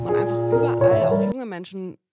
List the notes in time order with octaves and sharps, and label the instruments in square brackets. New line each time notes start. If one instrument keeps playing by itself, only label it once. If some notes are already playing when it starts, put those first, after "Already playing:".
Already playing: [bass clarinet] A#2
[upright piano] G#4
A#4
[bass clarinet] A#2 [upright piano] C#5
[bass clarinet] G#2 [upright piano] E5
[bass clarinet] E3 [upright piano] C#5
[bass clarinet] G3 [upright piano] A#4